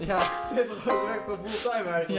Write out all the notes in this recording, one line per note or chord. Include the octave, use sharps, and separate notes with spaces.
F4 G4 G#4 F5
C4 D#5 B5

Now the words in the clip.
Ja, Ze, heeft toch- ze werkt al fulltime eigenlijk.